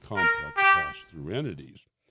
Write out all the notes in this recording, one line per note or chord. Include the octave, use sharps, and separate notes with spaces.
A#4
G4